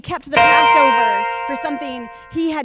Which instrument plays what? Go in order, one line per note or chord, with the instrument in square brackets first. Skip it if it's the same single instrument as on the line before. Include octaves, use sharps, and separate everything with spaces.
[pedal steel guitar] A#4 C5 [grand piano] F5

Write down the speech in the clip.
kept the Passover for something he had